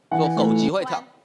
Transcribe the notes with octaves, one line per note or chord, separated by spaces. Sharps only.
E3 F#5
A2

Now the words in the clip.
说狗急会跳，